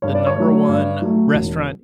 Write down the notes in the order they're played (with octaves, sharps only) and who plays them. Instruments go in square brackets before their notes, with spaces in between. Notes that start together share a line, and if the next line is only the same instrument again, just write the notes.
[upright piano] G2 C#5
D5
C#5
F#3 A3
G2
F#3 A3
E1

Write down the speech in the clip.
the number one restaurant